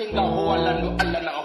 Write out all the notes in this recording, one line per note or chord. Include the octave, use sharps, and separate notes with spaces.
D2 E3
D#2
A#1